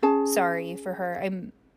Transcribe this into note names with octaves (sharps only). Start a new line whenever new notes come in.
C#4 G#4 A5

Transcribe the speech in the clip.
sorry for her. I'm